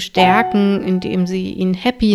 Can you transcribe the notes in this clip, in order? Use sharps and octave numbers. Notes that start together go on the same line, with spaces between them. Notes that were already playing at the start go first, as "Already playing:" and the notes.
F#4 F#5 A5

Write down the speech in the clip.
stärken, indem sie ihn Happy